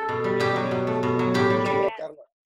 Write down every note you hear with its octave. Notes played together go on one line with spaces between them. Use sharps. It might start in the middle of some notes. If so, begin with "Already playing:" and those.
Already playing: A4
B2
G3
B2 G4
F#3
B2
A3
B2
F#3
A2 G4
G3
G3